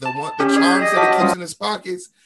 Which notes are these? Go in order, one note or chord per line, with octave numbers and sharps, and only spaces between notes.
A5
C#4 G4
G#4 D5
D#5
F#3 F5 A5 D6 B6
F3 G3 C#4 D#6